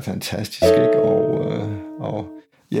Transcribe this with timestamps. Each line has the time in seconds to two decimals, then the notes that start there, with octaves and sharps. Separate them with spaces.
0.62 D#4 A4 C#5 E5